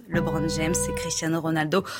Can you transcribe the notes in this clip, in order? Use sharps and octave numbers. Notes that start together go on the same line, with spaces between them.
D#1 C#3 G3 B4